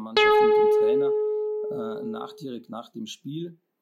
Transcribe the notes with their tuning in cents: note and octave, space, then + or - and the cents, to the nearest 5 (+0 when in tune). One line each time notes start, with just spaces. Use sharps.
G#4 +40